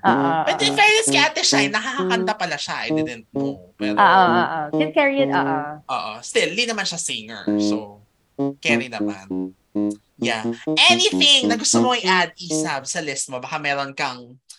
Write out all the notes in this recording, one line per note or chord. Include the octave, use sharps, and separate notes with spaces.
A#2
C#3
C#3
C#3
C#3
F#3
D#3
C#3
G#2
A#2
D#3
C#3
G#2
C#3
A#2
G#2
F#2
G#2
A#2
A#2
D#3
A#2
F#2
G#2
A#2
F#3
D#3